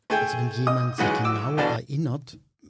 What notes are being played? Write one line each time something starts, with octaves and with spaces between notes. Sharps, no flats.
A3 G#4 G5
D#5
G#2 C#3 E3 F#3 G#3
D6 E6
A1 B2 D4 A4